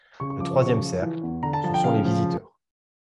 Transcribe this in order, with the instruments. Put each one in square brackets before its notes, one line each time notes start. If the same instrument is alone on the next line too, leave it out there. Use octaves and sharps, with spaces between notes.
[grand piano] C#3 C#6
C#6
F3 D6
C#3 C#6
F3
E3
E2
D3 A#5
A5
F3 A5
G5
C#3 F5
F3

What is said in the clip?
Le troisième cercle, ce sont les visiteurs.